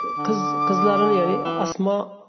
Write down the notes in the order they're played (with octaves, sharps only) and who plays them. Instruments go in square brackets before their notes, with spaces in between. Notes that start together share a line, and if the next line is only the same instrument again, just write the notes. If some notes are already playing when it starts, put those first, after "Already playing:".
Already playing: [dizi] D6
[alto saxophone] D3
E3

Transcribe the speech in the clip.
qiz qizlarini ya'ni asmo